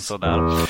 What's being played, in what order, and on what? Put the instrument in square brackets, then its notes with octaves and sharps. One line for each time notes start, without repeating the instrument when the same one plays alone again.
[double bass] E2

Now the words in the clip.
sådär.